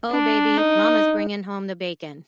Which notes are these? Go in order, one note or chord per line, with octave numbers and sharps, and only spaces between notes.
D4
D#4